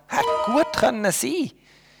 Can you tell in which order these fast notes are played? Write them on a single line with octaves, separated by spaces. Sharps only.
A#4 B5 D#5